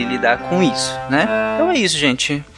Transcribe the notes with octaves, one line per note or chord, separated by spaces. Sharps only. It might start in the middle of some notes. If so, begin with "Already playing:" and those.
Already playing: G2 G3
C3 C4
A2 A3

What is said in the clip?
e lidar com isso, né? Então é isso, gente.